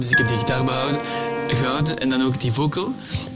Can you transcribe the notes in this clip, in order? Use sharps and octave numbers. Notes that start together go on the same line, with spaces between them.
G2 D3 A#3 G#6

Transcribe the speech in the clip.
Dus ik heb die gitaar behouden, gehouden en dan ook die vocal.